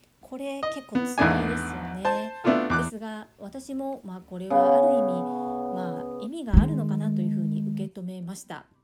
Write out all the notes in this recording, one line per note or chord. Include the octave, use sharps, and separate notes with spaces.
D#5
B3
G#1 E2 A3 B3 D4 G#5
C5 A5
A3 B3 D4 E4 F4 A4
E2 D6 F#6
C#3 B3
D#3 G#3